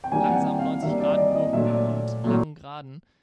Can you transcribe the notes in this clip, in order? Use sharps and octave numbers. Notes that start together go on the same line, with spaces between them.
G5
D#3 G3 A#3 D4 G#5
F#5
G5
F5
D#3 G3 A#3 D4 E5
D5
D#5
D5
D#5
A#2 F#3 A3 D4 E5
A#2 F#3 A3